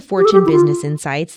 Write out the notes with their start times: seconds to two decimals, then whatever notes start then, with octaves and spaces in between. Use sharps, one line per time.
0.18 G4
0.25 A4
0.32 G4
0.46 E4
0.52 F4